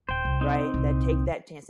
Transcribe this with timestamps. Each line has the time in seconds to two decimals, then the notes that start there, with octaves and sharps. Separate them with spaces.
0.09 D#1 C5 G5
0.25 C2
0.41 C4 D#4
0.74 C2 A#2